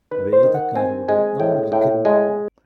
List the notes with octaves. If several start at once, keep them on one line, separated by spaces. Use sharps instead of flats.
D#3 B4
C5
D#3
F#5
C4 G#5
G#3 G#5
A2 G5
A2 G5
G#3 G#5